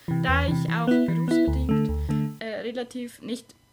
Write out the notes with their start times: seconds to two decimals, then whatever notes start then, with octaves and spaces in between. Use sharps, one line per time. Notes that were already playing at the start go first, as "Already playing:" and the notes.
0.08 C3 E3
0.29 E2
0.48 C3 E3
0.68 E3
0.87 B3 E4
1.08 E3
1.28 B3 E4
1.48 D2
1.69 D3 A3
1.89 D2
2.09 D3 A3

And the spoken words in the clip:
Da ich auch berufsbedingt äh, relativ nicht